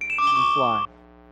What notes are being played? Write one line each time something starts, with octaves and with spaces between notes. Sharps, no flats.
D7
E7
D6
G7
C#6